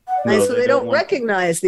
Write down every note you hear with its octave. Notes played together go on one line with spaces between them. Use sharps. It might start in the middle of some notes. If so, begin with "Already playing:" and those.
F#5
D5
G4
B4